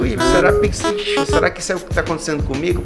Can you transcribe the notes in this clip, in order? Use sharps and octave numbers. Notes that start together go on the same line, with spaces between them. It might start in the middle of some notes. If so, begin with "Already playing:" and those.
E4 F#4
G#4
E4 G#4
G#4
C#4
G#4
D4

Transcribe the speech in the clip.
Né? será, que, será que isso é o que está acontecendo comigo?